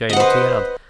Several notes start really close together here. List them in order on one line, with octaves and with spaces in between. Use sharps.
D#5 F#5 C5 B4